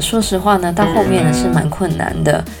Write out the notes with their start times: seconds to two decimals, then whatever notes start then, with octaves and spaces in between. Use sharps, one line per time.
0.82 E3
0.94 G2
1.06 B2
1.18 B2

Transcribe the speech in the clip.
说实话呢，到后面呢是蛮困难的，